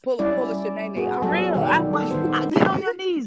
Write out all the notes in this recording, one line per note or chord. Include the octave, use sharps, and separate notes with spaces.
G3 C#4 E4 D5
B3 F#4 G#4
F#3 G3 B3 A4
B2 D#3 G3 G4
A4
D#3 B3 C5